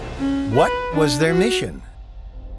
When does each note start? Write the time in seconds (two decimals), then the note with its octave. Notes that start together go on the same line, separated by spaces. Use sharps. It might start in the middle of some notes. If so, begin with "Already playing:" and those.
0.18 C#4
0.55 B4
0.92 D4
1.28 F#4